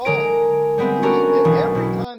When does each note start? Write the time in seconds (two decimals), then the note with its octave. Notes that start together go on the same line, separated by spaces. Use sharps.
0.05 D3 G#3 A#4 D7
0.78 G3 G#3 B3 C4 E5
1.02 B3 C#4 D4 F#4 A4 A#4
1.44 B1 E3
1.75 B2 E4